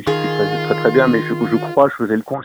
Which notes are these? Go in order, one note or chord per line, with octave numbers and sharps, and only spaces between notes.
D#3 F4 G#4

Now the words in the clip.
Je suis plus très très très bien, mais je, je crois, je faisais le compte,